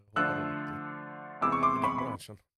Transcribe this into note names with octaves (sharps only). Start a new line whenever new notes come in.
D3 F3 A3 D4 F4 E6 F#6
C3 E3 G#3 B3 E4 D6 E6
C#6
C6 D6
B5 C#6
B5